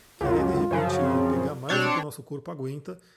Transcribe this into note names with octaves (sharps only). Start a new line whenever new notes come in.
C#2 F#2 F4
F#2 C#3 F3
C4
B2 C4 D4 C#5